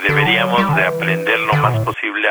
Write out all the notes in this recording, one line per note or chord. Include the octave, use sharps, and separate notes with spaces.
D3
F#3
G3
D3
E3
D3
B2
A2